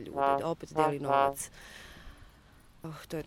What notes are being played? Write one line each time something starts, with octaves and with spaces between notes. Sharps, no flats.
C#3
D#3
C#3